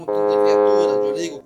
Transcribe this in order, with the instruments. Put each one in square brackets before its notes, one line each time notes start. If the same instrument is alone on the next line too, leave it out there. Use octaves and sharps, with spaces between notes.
[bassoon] G#2